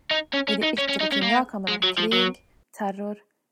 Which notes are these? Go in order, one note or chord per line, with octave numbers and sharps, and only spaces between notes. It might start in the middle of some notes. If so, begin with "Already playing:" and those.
D#4
C#4
C#4
D#4
C#4
C#4
D#4
C#4
A#3
G#3
F#3
F3
F#3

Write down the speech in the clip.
I de ytre tinga kan det være krig, terror,